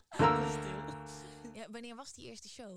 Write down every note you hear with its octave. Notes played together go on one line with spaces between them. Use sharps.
D2 D3 A#3 A#4 A#5 E6